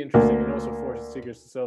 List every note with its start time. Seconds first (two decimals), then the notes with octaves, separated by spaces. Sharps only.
0.14 D2 A#3